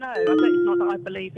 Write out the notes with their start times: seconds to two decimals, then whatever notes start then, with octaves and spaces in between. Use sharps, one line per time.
0.15 A4
0.27 D#4
0.39 F4